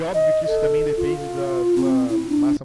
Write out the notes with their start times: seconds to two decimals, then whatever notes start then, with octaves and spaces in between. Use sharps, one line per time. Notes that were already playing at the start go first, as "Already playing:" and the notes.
0.14 D#5
0.47 A4
0.97 F4
1.76 C4
2.09 E4
2.29 D4